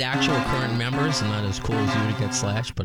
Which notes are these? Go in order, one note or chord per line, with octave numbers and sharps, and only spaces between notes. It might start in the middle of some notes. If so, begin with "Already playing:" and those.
C3
B2
A2
G#2
C3
B2
C3
B2